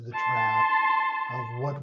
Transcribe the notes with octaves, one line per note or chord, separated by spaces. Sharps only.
A5 C6